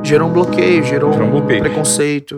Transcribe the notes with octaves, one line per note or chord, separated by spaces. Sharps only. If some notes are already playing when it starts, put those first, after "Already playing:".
Already playing: B2 G#3 D#4
B2
G#3 D#4
B2
G#3 D#4
B2
G#3 D#4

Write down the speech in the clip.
Gerou um bloqueio, gerou, gerou um, bloqueio. preconceito.